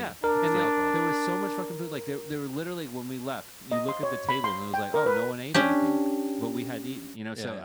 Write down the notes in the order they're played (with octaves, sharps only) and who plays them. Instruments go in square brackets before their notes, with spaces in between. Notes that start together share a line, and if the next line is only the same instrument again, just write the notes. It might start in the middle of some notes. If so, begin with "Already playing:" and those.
[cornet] D4 [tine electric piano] A#4
[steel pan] D#5
C6
C#5
B5
C6
G5
A#4
B4
[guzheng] C#4 D4 G4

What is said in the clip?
Yeah, and the like alcohol. there was so much fucking food. Like there, there were literally when we left, you look at the tables and it was like, oh, no one ate anything, but we had eaten. You know, so Yeah.